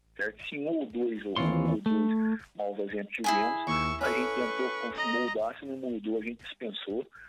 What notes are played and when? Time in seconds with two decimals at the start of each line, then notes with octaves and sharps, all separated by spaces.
1.36 D#2 E3 C4 F4 C#5 C6
1.86 A3
3.24 E4 G#4 G#5
3.67 D#2 C#6 E6
4.01 C#4 A4 B4 C#6
4.95 D#5 A#5